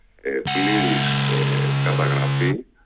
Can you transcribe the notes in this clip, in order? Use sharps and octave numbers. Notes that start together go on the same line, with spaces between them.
C#2 F#5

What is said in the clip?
ε, πλήρης ε, καταγραφή